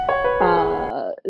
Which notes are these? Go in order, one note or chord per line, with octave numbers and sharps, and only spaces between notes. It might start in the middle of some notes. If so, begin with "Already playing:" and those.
Already playing: F#5
C#5
B4
G#4
G#4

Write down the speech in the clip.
uh,